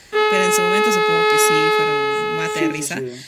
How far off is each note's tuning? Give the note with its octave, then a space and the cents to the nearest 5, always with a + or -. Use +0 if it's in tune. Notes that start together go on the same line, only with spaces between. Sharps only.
G#4 +45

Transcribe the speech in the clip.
pero en su momento supongo que sí fueron mate de risa.